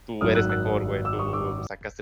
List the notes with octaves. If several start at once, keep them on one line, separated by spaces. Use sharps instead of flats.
G#1 F#2 D#3 F#3 D#6 F6
E6 F#6
E6 F#6
D6 E6
C#6 D#6
D6 E6